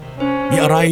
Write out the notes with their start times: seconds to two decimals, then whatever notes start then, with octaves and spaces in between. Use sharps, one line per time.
0.19 C#4 C5
0.52 C5
0.61 A#4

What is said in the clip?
มีอะไร